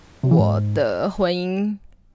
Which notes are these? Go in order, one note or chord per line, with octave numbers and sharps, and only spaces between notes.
C3
E3
G#2